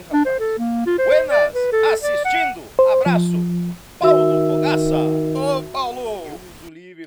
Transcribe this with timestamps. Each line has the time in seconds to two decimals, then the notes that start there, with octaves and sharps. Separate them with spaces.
0.13 D4
0.26 C5
0.40 A4
0.59 A#3
0.87 F4
0.99 C5
1.29 D5
1.55 B4
1.73 A4
2.03 D5
2.25 F#5
2.79 C5
3.06 F3
4.03 D#3 F#4 E5 E6